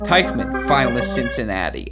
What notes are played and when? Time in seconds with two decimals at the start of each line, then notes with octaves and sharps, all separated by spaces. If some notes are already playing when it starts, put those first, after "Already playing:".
Already playing: G#3
0.09 C4
0.23 C4
0.39 C4
0.54 G4
0.69 G3
0.85 C#5
1.00 G3
1.15 C#5